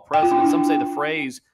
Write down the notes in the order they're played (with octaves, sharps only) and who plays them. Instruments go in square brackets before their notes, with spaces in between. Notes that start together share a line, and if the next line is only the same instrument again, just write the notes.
[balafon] G5
F4
D4
E4
G5